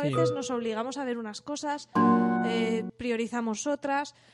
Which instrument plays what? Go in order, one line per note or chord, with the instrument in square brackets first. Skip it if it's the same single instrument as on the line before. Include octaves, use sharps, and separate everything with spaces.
[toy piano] B4 D#6
[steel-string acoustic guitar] A#2 [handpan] F#3 A#3 F#4 [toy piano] D4 C6 [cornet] F#5